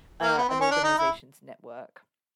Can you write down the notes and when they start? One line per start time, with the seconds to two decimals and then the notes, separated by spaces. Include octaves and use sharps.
0.22 A#3
0.38 B3
0.49 C4
0.60 C#4
0.71 D4
0.84 D#4
0.98 E4